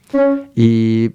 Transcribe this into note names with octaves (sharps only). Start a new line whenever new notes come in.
C#4